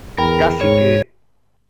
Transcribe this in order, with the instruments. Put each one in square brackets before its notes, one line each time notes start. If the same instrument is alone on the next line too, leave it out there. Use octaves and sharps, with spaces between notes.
[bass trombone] E2 [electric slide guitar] A#4 [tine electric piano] G5 B5
[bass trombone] G#2 [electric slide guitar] C#5